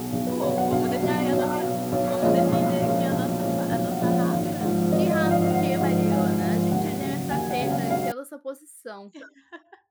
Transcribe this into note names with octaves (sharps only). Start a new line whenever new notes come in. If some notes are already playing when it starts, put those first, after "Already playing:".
Already playing: B1 B2 F#3 G#4
B1 G#4
B4
B2 F#3 C#5
F#5
B1 F5
B2 F#3
B1 C#5
B2 F#3
B1 C#5
C#5
A#2 F3 G#3 C#4 D#5
F5
B1
A#2 F3 G#3 C#4
B1
A#2 F3 G#3 C#4
B1 F5
F#5
A#2 F3 G#3 C#4
F#5
G#1 F5
G#2 F3
G#1 D#5
D#5
G#2 F3
F5
G#1 F#5
G#2 F3
G#1 G#5
G#2 F3
D#2 F#5
C#3 F#3
D#2 G#5
F#5
C#3 F#3
F5
F5